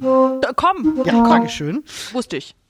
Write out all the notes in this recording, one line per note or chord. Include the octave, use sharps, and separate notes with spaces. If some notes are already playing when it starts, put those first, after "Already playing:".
C4
D#4
C4
A#3